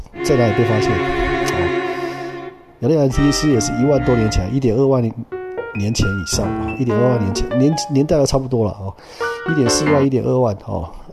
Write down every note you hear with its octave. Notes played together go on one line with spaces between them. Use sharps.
C#3 F4 F#4
F1 D#4 G4 D#5 E6
D#2 B2 D4 F5
B1 D#3 F4
F#4
A#4
D#7
F6
D1
A2
E7
G#3
A#3
F#4
D5
G#5
A#4 D6 F#6
F#4 F#6
D4 F#4 A4 C5
F#2 B3 C7